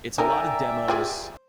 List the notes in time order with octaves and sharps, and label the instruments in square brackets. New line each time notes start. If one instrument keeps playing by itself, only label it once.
[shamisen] D#4 A4 A#4 [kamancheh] D5 E5 [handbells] G5 G#5 A#5
[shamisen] F4 G4 G#4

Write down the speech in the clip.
It's a lot of demos